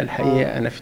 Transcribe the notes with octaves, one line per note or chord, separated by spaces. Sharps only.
C#3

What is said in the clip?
الحقيقة أنا في